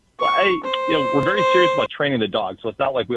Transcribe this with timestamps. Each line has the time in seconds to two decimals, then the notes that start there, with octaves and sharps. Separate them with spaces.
0.21 C#6
0.64 C5
1.36 C5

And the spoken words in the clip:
I, you know, we're very serious about training the dog, so it's not like we